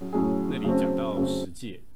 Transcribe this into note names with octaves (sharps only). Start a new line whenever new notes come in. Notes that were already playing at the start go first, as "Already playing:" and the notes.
Already playing: A2 F#3 C#4 G#4
A2 F#3 C#4 G#4
C#3 F#3 A3 C4
C#3 F#3 A3 C4